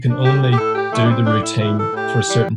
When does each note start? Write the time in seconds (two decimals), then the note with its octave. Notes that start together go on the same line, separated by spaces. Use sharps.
0.08 D4
0.25 D3 G3 G4
0.42 G4
0.52 G4
0.58 A2 A4
0.75 G4
0.91 E3 G3 A3
1.03 D4
1.08 C4
1.25 A2 D4
1.42 E4
1.59 E3 G3 E4
1.76 A4
1.92 A2 G4
2.26 E3 G3